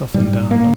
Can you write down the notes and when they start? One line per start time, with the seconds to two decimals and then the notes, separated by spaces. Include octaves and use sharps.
0.14 G#2 G3
0.51 A#3